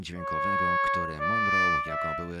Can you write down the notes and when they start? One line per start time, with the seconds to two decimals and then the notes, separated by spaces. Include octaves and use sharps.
0.18 C#5
1.21 D5
1.90 E5